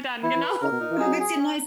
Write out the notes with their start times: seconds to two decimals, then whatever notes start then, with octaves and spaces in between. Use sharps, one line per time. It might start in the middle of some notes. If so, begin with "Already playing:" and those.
0.23 E3 E4
0.36 E3
0.42 B4
0.61 C#3 A#4
0.71 B2
0.80 A#2 D#4
0.90 E3
0.99 F#3 G#4
1.19 G#4
1.38 C#4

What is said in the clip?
dann, genau. Du willst dir ein neues